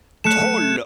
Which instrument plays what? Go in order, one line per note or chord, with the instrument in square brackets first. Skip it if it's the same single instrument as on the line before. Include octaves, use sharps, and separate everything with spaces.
[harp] A3 [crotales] F#6 C#7 E7
[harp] A3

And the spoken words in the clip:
tolv.